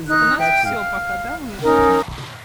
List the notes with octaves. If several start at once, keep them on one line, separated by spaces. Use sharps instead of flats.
D#4 F#6
E5 G5
F5
C#4 D#4 A#4